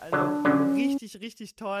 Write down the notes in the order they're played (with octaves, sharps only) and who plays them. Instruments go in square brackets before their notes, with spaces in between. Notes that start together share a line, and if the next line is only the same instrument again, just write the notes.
[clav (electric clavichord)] D3 F#3 [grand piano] D4
[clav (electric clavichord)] D3 F#3 [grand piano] C#4